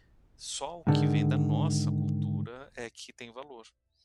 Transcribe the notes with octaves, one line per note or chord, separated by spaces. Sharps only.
G#2 D3 D#3